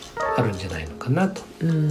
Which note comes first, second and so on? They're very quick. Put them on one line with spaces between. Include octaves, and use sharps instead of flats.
A#4 D#5 C#5 A5 A4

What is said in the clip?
あるんじゃないのかなとうん。